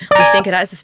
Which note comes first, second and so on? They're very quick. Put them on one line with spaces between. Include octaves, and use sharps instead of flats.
D5 A#5 G#5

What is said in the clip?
Und ich denke, da ist es